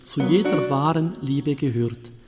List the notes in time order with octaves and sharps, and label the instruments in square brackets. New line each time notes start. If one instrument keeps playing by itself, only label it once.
[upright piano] F#3 [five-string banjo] B3
[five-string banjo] D4 F#4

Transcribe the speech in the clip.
zu jeder wahren Liebe gehört.